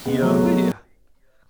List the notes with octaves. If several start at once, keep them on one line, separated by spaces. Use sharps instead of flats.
G#3 B3
F#3 A3